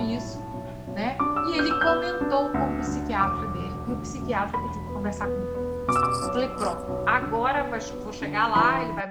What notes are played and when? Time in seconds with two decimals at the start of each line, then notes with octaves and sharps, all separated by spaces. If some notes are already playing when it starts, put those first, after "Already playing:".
Already playing: B1 A2 G3 A5
0.20 B1
0.53 B1
0.87 B1
1.20 D4 D6
1.36 E6
1.53 B3
1.59 G6
1.71 E6
1.81 G6
1.86 B3 E6
2.21 D4
2.54 D2
2.87 D2
3.21 E1 D6
3.54 E1
3.88 D2
4.21 D2
4.54 E1 B5
4.88 B3
5.22 B3
5.55 B3
5.88 B2 D6
5.96 E6
6.03 D6
6.22 B1
6.54 B3
6.88 B1
7.22 D3 E6
7.55 B3
7.89 B3
8.21 D3
8.55 E3 B5